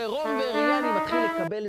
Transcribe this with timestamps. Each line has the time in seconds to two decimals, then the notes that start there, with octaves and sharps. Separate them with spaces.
0.25 A3
0.54 D4
0.82 D#4
1.11 E4